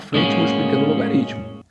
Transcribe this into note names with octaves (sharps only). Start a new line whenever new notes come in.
A2 G#3 A#3 C#4 F#4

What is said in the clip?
frente multiplicando o logaritmo.